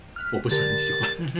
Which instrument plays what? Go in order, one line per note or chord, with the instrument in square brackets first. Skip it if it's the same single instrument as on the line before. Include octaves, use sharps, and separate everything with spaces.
[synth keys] F6 F#6 B6
[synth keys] D3 G4 A#4 [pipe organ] A6